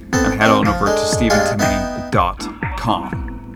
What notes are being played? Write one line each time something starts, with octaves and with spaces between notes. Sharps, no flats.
B3 C4 A4
D#3 C4
F3
D3 G#3
G2 G#3 D4 F4 G#4 C#6
B3 D#4 E5 G5